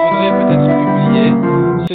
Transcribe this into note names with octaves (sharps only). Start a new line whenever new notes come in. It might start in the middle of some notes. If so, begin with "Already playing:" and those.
Already playing: E4
G3
B3
D3
E4
G3
A#3
C#3
F3
E2